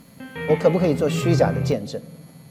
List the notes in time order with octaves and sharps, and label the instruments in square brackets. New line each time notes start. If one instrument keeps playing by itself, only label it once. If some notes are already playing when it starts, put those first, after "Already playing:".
[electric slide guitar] C4
E2 A#4
C4 A4
G4
C4 G#4
E2
E2
E3 G4
G#4
C3 G4
E2
C3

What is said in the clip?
我可不可以做虚假的见证，